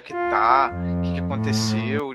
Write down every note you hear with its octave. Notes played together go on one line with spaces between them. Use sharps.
F4
F2
A2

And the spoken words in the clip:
que tá, o que, que aconteceu